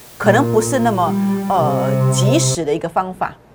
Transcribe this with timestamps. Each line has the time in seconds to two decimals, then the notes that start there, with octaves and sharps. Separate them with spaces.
0.22 A#2
1.00 G3
1.58 C3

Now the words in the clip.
可能不是那么呃及时的一个方法，